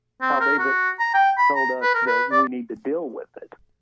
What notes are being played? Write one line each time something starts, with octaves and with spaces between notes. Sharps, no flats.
C4
A#4
F#4
A#5
G5
B5
A#5
B4
A#4
B4
D5